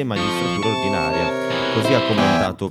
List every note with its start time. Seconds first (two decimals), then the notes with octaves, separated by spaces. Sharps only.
0.16 F2 F3 C#6
0.63 C3 A5
1.12 A#4 C#5
1.50 B2 E3
1.85 E3 E4 C5
2.18 E2 E5 G5 G#5